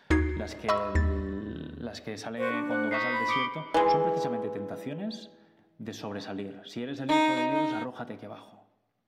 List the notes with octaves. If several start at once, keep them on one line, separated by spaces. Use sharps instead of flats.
D#2 D#4 F#4 G#6 C7
D#5 B5 C#6 E6
D#2 A6
F#4 C5
D4
C5 F#5
D#4 C#6 B6 C7
B5
D6 D#6 C#7 G7
E3 G#3
D#4
D#4